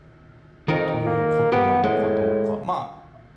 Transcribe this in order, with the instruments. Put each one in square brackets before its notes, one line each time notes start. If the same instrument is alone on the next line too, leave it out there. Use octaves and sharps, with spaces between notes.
[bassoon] F2 [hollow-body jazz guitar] D#3 D#4 A#4
[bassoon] A#3
[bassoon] B3 [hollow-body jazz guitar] G4
[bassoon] A2 [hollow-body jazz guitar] G#3